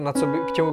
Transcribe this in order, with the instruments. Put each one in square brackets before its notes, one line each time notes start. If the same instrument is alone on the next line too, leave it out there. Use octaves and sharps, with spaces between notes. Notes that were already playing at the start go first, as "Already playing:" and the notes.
[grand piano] C#4 [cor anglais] B4